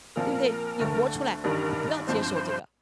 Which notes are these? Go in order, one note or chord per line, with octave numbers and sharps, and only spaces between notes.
A#2 F3 C4 F4 A#4
D2 D3 A3
A1 G2 D#3 G3 A#4
G1 G2 F3 C4 C5